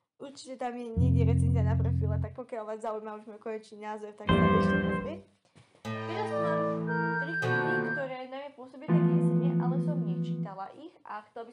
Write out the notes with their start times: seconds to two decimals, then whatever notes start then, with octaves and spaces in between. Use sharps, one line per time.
0.97 F2 C3
4.29 A#1 E2 G2 G3 C5 D5
5.85 A2 D#5 G5 A#5
6.31 E3 D5
6.88 A#4 G6
7.42 B2 D3 D#3 F3 A#3 F#4
8.88 E3 F3 A3 B3 F4